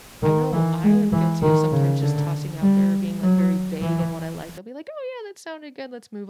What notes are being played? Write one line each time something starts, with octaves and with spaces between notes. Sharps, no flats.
D#3
E3
G#3
E3
D#3
C#3
D3
G3
F#3
E3